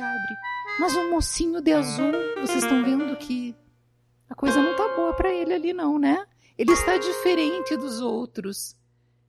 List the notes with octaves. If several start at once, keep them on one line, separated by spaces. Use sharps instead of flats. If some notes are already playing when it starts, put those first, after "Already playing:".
G5
B5
G#4
C5
D3
D#4
A#4
G4
F4
A#3
F#3
D4
C#4 C5
G#4 A#4 C5 C#6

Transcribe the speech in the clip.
abre. Mas o mocinho de azul, vocês estão vendo que a coisa não está boa para ele ali, não, né? Ele está diferente dos outros.